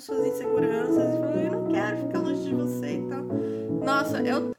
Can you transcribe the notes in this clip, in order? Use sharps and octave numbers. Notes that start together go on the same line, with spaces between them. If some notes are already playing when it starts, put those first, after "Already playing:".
A4
C#3 B4
A4
E3
G#4
E4
B2 D#4
F#3
E4
B2 D#4
C#4
F#3
C#4
B2 B3
F#3
A2 C#4
E3
D#4
A2 C#4
B3